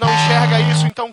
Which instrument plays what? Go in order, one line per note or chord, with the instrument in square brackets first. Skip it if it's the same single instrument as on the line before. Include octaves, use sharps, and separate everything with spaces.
[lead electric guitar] D#3 A5